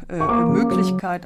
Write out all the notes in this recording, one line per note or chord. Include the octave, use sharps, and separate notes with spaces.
C#6
A#3 D6
C#3
F#3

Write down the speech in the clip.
äh, Möglichkeit,